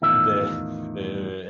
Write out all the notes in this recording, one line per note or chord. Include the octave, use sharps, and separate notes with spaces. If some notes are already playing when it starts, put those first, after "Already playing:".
E2 A2 D#3 F4 E5